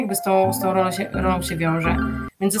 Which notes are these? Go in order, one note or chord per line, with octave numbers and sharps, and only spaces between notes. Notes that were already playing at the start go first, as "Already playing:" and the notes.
F5
A5
A2 A3 C4 G5
D5
F5
G6
D2 C3 G3 C4 F6
G6
F6
D2 C3 A3 C4 D6
G6
F6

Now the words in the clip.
Jakby z tą, z tą rolą, się, rolą się wiąże. Więc Mhm.